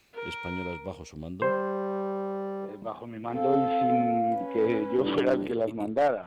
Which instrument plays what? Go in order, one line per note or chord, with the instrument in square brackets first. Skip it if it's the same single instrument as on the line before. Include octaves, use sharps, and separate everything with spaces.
[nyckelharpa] A#4
[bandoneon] G3 [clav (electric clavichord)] C5
[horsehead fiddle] C4 A4 [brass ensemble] F5
[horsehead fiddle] C#4 B4
[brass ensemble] A2 G3 D4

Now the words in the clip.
españolas bajo su mando? Eh, bajo mi mando y sin que yo fuera el que las mandara.